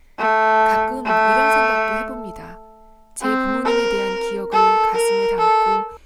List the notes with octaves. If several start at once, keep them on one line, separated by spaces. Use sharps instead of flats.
A3
A3
C4
A#4
A4
A#4
A4